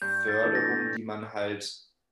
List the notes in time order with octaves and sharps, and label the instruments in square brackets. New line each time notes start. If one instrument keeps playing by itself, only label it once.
[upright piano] G2 [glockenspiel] G6
[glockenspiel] A6
[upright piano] E3 A3 D4 A4
[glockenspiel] A#6